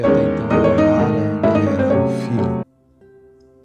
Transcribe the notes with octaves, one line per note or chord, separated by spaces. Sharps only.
E2 D#3 G#3 C#4 C#5
E2 D#3 G#3 D#5
C#5
D#4 D#5
G#2 D#3 A3
G#2 D#3 A3 E4 E5
D#4 D#5
C#4 C#5
C4 C5
C3 F#3 A3 C#4 C#5
C3 F#3 A3